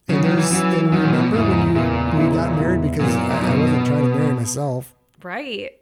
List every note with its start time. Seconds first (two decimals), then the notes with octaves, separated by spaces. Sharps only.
0.09 C#3 F#3 C#4 F#4
0.24 D#3
0.37 E3
0.50 E3 F#3 C#4 F#4
0.92 D#3 F#3 C#4 F#4
1.04 A#2
1.13 B2
1.33 E2 G#2 C#3 G#3 B3 E4
1.75 E2 A#2 C#3 G#3 B3 E4
2.16 E2 C#3 G#3 B3 E4
2.58 E2 C#3 G#3 B3 E4
2.99 F#2 A#2 E3 B3 D#4 F#4
3.30 A#2
3.40 F#2 B2 E3 B3 D#4 F#4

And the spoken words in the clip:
And there's and remember when you we got married because I, I wasn't trying to marry myself. Right.